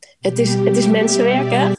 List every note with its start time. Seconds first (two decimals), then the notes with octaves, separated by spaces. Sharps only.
0.20 B2 G3 G4
0.67 E5
1.14 D5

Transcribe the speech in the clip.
het, is, het is mensenwerk, hè?